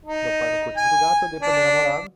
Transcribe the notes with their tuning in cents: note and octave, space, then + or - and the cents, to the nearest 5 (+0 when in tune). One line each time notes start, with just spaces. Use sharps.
D#4 +0
G#5 -15
D4 -5